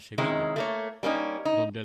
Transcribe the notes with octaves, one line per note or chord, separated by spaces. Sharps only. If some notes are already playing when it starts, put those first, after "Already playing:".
C3 D#3 G#3 C#4 E4
A3 A#3 C#5
G3 A#3 C#4 D#4
D#4